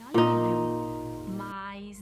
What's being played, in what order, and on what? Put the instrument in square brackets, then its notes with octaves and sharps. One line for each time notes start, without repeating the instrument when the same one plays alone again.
[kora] A#2 D#4